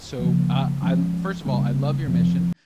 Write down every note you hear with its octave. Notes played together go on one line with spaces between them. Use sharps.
C#3 F3 A#3
F3 G#3 C#4
C#3 G3 A#3 C#4
C3 F3 C4